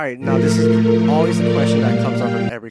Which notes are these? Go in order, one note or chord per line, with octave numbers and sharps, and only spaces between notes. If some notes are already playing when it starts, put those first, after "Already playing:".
A2 F3 A3 A#4
A#4
D5
A#2 G3 F5
G5